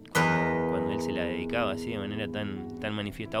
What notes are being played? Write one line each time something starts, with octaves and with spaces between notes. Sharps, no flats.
E2 A#4 B4 D#5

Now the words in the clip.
Cuando, cuando él se la dedicaba así de manera tan, tan manifiesta.